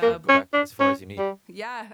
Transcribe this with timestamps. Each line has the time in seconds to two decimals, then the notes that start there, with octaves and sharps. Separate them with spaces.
0.02 A#3
0.29 C#4
0.54 D4
0.80 C#4
1.18 G3